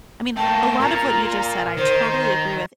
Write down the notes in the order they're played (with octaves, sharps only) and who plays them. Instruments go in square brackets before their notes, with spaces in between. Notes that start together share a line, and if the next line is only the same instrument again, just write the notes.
[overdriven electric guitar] A3 A#3 [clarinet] G5 [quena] A5
[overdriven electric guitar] A#2 [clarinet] A#4 [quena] A#5
[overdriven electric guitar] D#3 [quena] C5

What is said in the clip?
I mean, a lot of what you just said, I totally agree with.